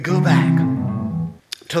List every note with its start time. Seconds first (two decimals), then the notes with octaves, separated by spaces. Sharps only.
0.09 D3 F#3
0.26 C3 E3
0.43 C3 E3
0.60 A2 C3
0.77 G2 B2
0.88 A2
0.99 G2
1.10 E2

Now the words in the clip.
go back to